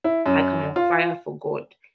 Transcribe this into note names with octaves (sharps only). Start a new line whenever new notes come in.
E4
F#2
F4